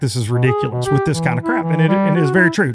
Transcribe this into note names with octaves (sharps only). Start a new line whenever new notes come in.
B2
G#4
B2
G4
E3
E4
E3
G3
F#4
E4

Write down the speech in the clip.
This is ridiculous with this kind of crap. And it, and it is very true.